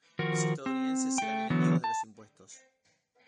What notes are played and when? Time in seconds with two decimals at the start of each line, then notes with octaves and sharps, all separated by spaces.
0.19 D#3 F3 F#4 A#4
0.66 C4
1.18 A3 G5
1.50 D3 E3 F#3 B3
1.84 A5